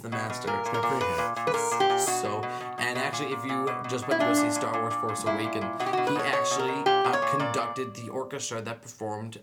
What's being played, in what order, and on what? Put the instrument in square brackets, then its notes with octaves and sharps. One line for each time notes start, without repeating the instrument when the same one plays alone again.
[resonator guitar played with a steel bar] B2
B2
A#2 A#4
A#2
A#4
A#2
A#2 B4
A#2
A#2
B4
A#2 A#4
A#2
G4
A#2
B2 F#4
B2
B2
B2
B2
B2
A#2
A#2
A#2
B2
B2
B2
E4
A#2 D4
A#2
A#2
A#2
A#2
A#2
A#2 E4
A#2
A#2
B2 F#4
G4
B2 F#4
B4
B2 C#5
B2 C#5
B2
A#4
B2
A#2 G4
A#2
C#5
A#2
A#2 D5
A#2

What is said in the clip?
the master. He's got great hair. He's so, and actually, if you just went to go see Star Wars: Force Awaken, he actually uh, conducted the orchestra that performed